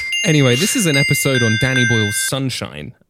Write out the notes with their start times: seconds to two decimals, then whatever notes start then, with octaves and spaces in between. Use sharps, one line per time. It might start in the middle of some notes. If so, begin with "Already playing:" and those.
Already playing: C7
0.12 F7
0.53 F7
0.94 C7
1.35 G6
1.76 G6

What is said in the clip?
Anyway, this is an episode on Danny Boyle's Sunshine.